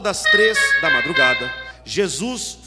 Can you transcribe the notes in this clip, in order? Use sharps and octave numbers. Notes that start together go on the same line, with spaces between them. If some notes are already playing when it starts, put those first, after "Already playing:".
D#5
C#5
C5
C5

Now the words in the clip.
das três da madrugada, Jesus